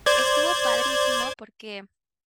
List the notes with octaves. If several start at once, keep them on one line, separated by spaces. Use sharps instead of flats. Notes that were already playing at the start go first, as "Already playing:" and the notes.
C5 D5 G#6